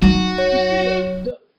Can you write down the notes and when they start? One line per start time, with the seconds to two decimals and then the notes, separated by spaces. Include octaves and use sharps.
0.02 F#3 D#4 F#4
0.38 C#5